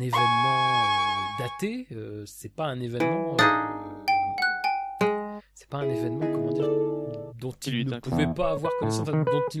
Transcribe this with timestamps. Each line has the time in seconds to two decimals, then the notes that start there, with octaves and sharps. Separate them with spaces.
0.13 G#5 C#6
3.00 E3
3.39 D4 D#4 G#4 F5 D#6 A6
4.08 G5
4.38 F#5 F#6
4.64 G5 G#5
5.01 G#3
5.81 E4 G#4
6.21 D3 B3 D#4 E4 G#4
6.60 A4 D5
8.12 E2
8.43 C#5
8.65 B4
8.83 A2
9.13 D#3
9.27 B4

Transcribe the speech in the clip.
événement daté, c'est pas un événement, c'est pas un événement, comment dire, dont il, ne pouvait pas avoir connaissance, dont il